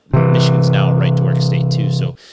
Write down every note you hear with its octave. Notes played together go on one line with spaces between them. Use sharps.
C3 E3